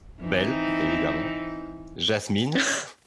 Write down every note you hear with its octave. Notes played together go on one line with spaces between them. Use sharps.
E3 C4 D#4